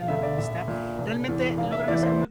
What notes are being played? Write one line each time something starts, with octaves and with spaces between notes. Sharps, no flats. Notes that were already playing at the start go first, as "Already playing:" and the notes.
Already playing: E1 F5
D2 D3 E5
D5
A#1 E5
A#2
F1
E2 E3
F1 F5
E5
E2 E3 D5
C5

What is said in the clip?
en la revista, realmente logran hacer muy